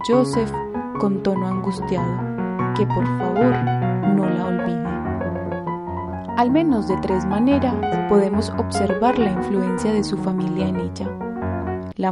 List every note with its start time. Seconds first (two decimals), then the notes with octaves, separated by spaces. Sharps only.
0.01 B5
0.12 C#3 C#6
0.33 C#2 B5
0.54 G#3 A#5
0.74 B3 G#5
0.94 C#3 C#6
1.15 G#3
1.36 B2 B5
1.51 C#6
1.56 F#3
1.67 B5
1.77 C#2
1.82 A#5
1.97 B2 B5
2.18 A#3
2.38 F#3
2.59 B2 C#6
2.75 B5
2.80 B2
2.90 A#5
3.00 B3
3.05 B5
3.20 G#3 F#5
3.36 F5
3.41 B2
3.52 F#5
3.61 B2
3.67 F#5
3.82 F#3 F5
4.03 D#3 F5
4.23 A#3 D#5
4.44 A#3
4.59 C#5
4.64 A#3
4.85 D#2
4.90 F4
5.05 F#2 F#4
5.21 C#5
5.26 F3
5.35 C#5
5.46 F3
5.52 C#5
5.67 F3 B5
5.87 F#2 A#5
5.97 B5
6.08 F#2
6.13 G#5
6.28 A#3 A#5
6.49 D#3
6.69 D#2
6.90 D#2 B5
7.10 D#2 A#5
7.30 D#2 G#5
7.51 F#2 G#5
7.72 G#3
7.83 F#5
7.92 F3
8.13 G#3
8.33 F#2
8.54 F#2
8.74 G#3 F5
8.89 C#5
8.95 G#3
9.05 B4
9.15 D#2
9.21 F#4
9.35 B3 F#4
9.56 B3
9.67 A#4
9.77 D#2
9.98 D#3
10.18 F#3
10.38 D#3
10.59 F#2 B4
10.75 A#4
10.79 F#2
11.00 F#3
11.05 B4
11.21 A#3 A#4
11.36 F#4
11.42 F#2
11.52 F4
11.62 F#2
11.67 F#4